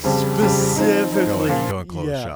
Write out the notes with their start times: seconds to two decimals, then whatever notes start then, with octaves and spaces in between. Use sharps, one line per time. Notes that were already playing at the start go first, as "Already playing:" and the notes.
0.03 F2 C#3 G3 C4
0.40 F2 C#3 G3 C4
0.76 F3 C4 D#4
1.12 F3 C4 D#4
1.48 A#2 F3 A#3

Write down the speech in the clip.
Specifically, going, going clothes yes.